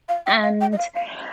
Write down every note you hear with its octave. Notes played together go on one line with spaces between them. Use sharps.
F5
G5
F5
G5
D#5
F5
F5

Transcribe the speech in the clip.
And